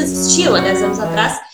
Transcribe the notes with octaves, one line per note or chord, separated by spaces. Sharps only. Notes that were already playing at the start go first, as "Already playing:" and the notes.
Already playing: F#2
F#3
B2
F#4
B3
E3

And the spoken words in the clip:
existiam há 10 anos atrás,